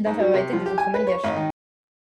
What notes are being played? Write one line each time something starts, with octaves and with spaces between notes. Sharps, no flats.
G#2
F#3
C3
F3
G4
G#5
B4
C#5
G#1
D#3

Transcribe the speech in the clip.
d'infériorité des autres malgaches.